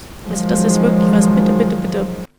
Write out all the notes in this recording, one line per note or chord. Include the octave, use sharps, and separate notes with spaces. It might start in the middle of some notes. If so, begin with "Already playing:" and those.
D#3 F3 F#3 G#3